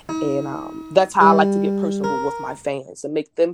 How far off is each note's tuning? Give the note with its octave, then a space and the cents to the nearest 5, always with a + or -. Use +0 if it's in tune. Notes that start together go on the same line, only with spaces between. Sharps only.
D#4 +45
G3 +15
A#4 +5